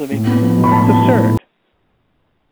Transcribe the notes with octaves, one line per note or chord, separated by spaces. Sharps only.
A2
B3
F3
B1
B5
A2 A5
B3
B1
A2